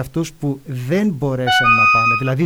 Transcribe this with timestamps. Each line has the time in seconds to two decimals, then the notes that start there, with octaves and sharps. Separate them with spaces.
1.47 F#5
1.64 D#6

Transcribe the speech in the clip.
αυτούς που δεν μπορέσαν να πάνε. Δηλαδή,